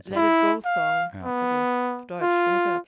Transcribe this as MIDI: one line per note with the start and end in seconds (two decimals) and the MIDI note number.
0.16 0.53 64
0.65 1.06 77
1.23 2.04 59
2.21 2.77 65